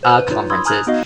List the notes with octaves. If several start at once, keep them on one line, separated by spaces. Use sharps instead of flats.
C5
B4
D#4 F4 C#5
B5 C6 D#6 E6 G#6
G#5 A#5 D#6 F6 F#6 G#6
B3 D#4 F#4 D#5 F5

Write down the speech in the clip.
uh, conferences,